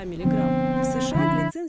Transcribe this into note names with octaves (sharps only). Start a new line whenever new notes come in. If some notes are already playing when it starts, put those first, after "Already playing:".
D3 F3 B3 C4 D4
D3 F3 B3 D4 E4